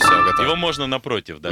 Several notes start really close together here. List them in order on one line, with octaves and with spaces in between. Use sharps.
A6 E6 D6